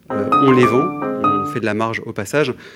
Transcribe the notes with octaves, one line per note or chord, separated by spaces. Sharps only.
G#3 C4
D3 D#6
C6
G#3 C4
D6
D3
G#3 C4
D3 D#6